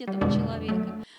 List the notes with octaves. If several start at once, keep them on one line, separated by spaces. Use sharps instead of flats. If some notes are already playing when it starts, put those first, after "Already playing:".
G3
F2 B2 D3 G#3 D4 D5
F#3 A3